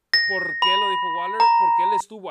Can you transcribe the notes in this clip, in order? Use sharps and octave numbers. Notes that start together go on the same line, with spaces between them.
A#6
B5
A#5